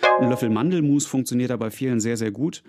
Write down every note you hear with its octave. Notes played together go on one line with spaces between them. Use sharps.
F#4 C5 D5 D#5 G#5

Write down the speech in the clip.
ein Löffel Mandelmus funktioniert da bei vielen sehr, sehr gut.